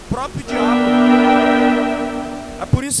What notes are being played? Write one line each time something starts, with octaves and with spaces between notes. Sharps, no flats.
B3 D4 A#4 E5 G5